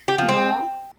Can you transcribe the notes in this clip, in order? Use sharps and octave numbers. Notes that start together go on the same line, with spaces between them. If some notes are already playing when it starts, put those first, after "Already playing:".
G4
F3
C4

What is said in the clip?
¿no?